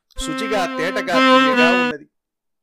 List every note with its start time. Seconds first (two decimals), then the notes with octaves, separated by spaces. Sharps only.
0.19 C4
1.09 C4
1.55 B3